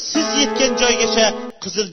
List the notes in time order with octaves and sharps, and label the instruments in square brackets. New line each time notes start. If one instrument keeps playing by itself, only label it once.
[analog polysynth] A3 G#4
[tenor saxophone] B3